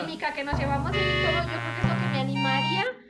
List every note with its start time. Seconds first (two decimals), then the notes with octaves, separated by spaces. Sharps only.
0.53 D2 B2
0.92 F#4 G#4 D5
1.45 A#2
1.84 C3 G3
2.35 G5 A#5